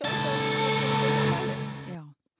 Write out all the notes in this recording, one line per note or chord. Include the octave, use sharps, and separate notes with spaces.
C#2 A4